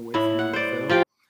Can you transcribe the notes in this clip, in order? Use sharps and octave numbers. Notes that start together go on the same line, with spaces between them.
A2 E4
F#5
C5 D5
F3 F4 G4 G5